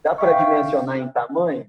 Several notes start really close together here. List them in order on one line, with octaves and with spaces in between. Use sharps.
C#6 E5 G5 F5